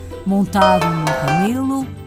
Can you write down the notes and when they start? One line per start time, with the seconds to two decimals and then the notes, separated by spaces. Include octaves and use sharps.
0.61 D#5
0.81 A4
1.07 C3
1.28 G4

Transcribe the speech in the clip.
Montado num camelo